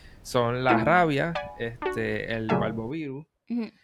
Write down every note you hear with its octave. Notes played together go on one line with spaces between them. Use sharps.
A#2 A3 C4 E4 G#5 D#7
D5 F#5 G#5 B5
D4 F#4
A#2 C#3 F#3 A3 E5 G#5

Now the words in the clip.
son la rabia, este, el parvovirus Ujú.